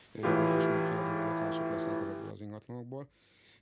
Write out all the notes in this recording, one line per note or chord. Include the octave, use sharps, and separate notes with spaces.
A2 E3 E4 F4 G4